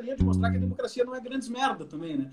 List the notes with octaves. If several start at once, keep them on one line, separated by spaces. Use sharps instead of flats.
F#2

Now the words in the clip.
linha de mostrar que a democracia não é grandes merda também, né?